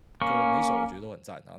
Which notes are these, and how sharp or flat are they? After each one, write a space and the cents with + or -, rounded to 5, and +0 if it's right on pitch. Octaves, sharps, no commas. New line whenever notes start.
A#3 +0 C#4 +5 C#6 +0